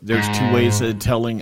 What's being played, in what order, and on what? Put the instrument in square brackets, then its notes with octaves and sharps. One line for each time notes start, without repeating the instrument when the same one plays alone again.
[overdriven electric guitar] G#2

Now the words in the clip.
there's two ways of telling